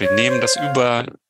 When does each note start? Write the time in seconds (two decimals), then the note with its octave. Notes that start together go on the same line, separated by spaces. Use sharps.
0.03 C#5
0.29 C5
0.56 F5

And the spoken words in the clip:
Wir nehmen das über